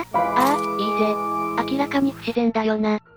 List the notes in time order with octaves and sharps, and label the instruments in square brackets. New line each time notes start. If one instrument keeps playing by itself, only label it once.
[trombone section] E3 G#3 [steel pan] F5 B5 [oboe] D6